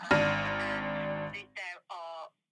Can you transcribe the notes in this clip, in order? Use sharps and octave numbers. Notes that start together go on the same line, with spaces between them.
G#1 D4 F6 A#6 D#7